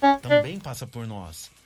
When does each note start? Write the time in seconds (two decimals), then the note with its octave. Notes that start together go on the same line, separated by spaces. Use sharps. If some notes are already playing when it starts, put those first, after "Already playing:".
0.03 C#4
0.30 D4